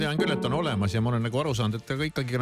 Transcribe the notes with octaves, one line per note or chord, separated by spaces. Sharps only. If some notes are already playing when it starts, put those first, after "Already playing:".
F#3 A3 G#4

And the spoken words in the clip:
tean küll, et on olemas ja ma olen nagu aru saanud, et ta ka ikkagi